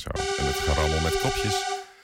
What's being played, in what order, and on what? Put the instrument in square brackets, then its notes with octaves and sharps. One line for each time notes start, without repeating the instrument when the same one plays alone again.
[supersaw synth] G4 F#5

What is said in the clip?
zo. En dat gerammel met kopjes.